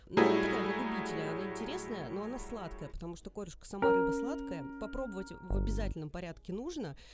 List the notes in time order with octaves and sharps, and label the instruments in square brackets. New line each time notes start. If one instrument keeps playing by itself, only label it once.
[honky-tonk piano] A2 F#3 G3 E4 G#4
[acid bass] C#4 [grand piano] A#4
[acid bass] G1